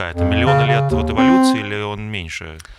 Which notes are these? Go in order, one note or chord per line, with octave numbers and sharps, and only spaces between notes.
F2
C#3
C#3
D#2
C4